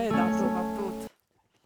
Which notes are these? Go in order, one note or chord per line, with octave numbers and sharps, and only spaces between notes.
A3 C#4